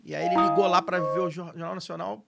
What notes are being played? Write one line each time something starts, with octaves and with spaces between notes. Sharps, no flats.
D#5 F5 G#5
E4 D#6
C5 D#5 C#6